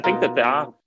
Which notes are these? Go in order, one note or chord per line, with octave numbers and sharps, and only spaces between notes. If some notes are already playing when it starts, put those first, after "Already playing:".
B2 D#4 F4 A#4